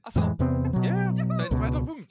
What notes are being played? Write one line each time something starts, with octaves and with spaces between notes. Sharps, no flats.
F2 A2 E3 G#3
E2 C3 B3 C4
B2 F#3
C#2 B2